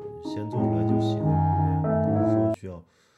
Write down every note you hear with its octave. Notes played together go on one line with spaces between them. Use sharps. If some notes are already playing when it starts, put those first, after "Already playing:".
Already playing: G#4
D#4
B2
A2 G#3
G#3
F#2 D#3
D#3
F#2 A3
G#2
E4
A2